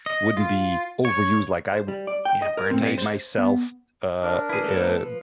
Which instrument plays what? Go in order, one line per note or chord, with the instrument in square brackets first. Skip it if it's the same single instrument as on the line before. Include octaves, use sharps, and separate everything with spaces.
[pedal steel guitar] D#5
F4
C#5
[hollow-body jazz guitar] C5
G3
D5
G5
D#5
A#4
C4
C5
B3
[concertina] D4 A#4
[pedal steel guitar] E4 G#4 [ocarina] B4
[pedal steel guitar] A3 B3 A4
[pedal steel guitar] F3 [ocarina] B4